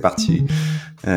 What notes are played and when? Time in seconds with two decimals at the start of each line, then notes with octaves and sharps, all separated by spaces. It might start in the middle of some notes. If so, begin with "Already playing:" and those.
0.17 A3
0.28 E3
0.39 C#3
0.50 D#3